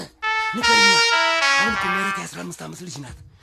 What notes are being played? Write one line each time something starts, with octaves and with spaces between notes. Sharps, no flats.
A4
A#4
E4
C#4
G3